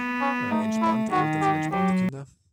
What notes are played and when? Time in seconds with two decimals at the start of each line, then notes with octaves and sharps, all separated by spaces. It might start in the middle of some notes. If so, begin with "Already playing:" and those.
Already playing: B3
0.21 C#4
0.51 A3 D#4
0.82 E4
1.11 D#3 F#4
1.42 G4
1.72 F#3 G4